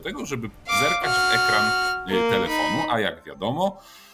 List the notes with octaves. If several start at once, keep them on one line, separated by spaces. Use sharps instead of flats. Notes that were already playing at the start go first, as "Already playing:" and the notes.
F5 D6
F#4 F6
A#3
D#4 B5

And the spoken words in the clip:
tego, żeby zerkać w ekran y, telefonu, a jak wiadomo,